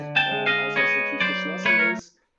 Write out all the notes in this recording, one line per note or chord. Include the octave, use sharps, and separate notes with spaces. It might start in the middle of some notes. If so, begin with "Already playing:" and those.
Already playing: D3
G5 A5
G#3
D#5 F5
B3 C#5 D#5
F#3 C5 D5
A3 B4 C#5
A#4